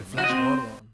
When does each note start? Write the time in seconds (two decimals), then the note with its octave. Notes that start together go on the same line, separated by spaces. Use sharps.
0.18 F#4
0.24 D#5
0.30 C4